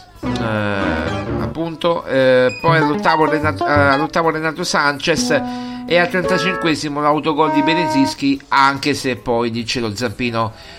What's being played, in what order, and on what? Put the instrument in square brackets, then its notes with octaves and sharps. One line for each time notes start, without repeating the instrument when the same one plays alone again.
[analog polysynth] C2 B2 B3
G#3
D#2 B3 D#4
G#2 G3 G4 G5 G#5
D2 A#2
[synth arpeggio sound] D#7
D3
A4
G#3
A#5
D4
G2
F4
G2
G#5
[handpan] B3
A4 C#5
[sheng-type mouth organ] D#4